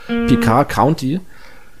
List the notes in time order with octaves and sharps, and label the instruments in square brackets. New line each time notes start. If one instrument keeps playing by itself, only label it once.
[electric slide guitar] A#3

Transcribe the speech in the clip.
Picard County,